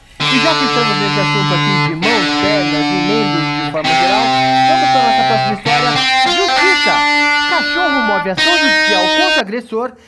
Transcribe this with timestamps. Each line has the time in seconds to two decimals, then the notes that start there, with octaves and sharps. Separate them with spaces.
0.21 D3
2.03 D3
3.85 C3
5.66 D3
5.96 C4
6.27 F4
6.48 C4
6.56 D4
8.38 D#4